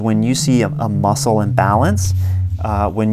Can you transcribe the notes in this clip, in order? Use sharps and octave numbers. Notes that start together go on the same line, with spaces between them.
E3
D3
C#3
B2
F#2
E2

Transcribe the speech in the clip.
when you see a, a muscle imbalance, uh, when